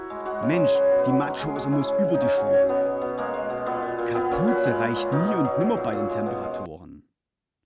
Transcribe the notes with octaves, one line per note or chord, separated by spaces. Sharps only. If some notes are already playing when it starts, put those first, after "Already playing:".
Already playing: E4 F#4 A#4
G#3
G#3 F#4
C#3
A#4
G#3
F#3 B4
B2
B4
F#3
G#3 A#4
G#3 G#4
G#3 F#4
C#3 E4
G#3
C#3
D#4
C#3 C#4
F#3
F#3
B2 B3
B2
B2
G#3 A#3
G#3
B2
A#2 B3
A#2
A#2
A#2 B3
A#2 C#4
F#3 B4
G#3
G#3
A#2
B2 D#4
B2
F#3
F#3
A#2
A#2
G#3
B2
G#3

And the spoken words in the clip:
Mensch, die Matschhose muss über die Schuhe. Kapuze reicht nie und nimmer bei den Temperaturen.